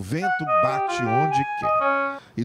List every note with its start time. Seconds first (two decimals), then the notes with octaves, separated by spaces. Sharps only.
0.23 F#5
0.48 D#5
0.68 G4
0.88 F4
1.05 G4
1.31 G#5
1.63 D#5
1.80 C#4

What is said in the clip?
vento bate onde quer e